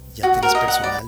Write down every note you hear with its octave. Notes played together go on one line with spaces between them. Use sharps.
F#4
A#4
D#5
F#5
D5